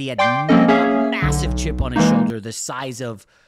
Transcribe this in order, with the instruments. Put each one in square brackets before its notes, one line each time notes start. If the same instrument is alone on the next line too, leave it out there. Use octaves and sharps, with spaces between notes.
[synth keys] D5 G5 C6 D6 G6 C7
F3 A#3 C4 C#4 A4 D#5
A#3 C#4 G#4 C#5 E5 F5
B1 D3
B1
E3 G#3 A#3 D#4